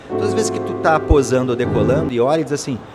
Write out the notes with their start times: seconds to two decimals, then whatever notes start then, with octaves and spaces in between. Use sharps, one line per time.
0.10 G#2 F3 A3 C4 F#4
0.35 F4
0.62 G4
0.87 G4
1.63 F1 F2 C3 D#3 G#3 G4